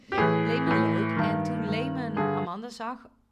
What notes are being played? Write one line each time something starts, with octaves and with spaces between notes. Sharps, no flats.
G4
A2 E3 G#4
A2 E3
G2 D#3
G2 D#3
G2 D3 G#4